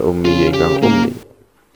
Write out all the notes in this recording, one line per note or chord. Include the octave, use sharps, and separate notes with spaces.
C#3 F4
G4
C#3
A#3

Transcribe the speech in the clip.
ummi ingkang ummi.